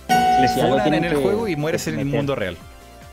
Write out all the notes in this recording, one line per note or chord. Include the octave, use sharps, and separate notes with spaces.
A#1 F#5 A#5